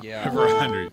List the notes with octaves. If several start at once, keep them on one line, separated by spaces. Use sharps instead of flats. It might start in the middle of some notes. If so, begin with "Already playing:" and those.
C4
B3
A4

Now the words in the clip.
Yeah, for a no. hundred.